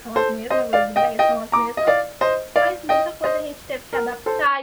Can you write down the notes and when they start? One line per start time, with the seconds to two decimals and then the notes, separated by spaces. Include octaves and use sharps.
0.16 A4 C5
0.50 C5 D#5
0.73 D5 F5
0.96 D#5 G5
1.19 D#5 G5
1.52 A#5 D6
1.77 D#5
1.87 D5 F5
2.21 C5 D#5
2.56 D5 F5
2.89 D#5 G5
3.24 C5 D#5
3.93 A#4
4.26 A4 C5